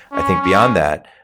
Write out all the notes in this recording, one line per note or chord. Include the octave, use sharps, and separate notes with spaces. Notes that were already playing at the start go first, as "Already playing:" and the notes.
C#4
C#4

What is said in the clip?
I think beyond that,